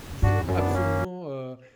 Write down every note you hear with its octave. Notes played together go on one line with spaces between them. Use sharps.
G2 D4 F#4
E2
F#2
B3 D4
A#3 C#4